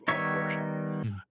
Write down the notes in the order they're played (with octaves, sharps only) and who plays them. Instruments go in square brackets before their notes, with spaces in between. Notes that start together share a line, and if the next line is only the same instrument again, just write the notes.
[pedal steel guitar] D#3 G3 B3 D#4 C#5 E5